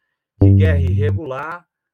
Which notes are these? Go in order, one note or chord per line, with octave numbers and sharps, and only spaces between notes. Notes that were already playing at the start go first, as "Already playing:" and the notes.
G2
F2
G2